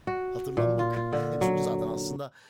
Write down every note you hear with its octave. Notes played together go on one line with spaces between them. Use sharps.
F#4
A#2
F4
F4
D3
F#3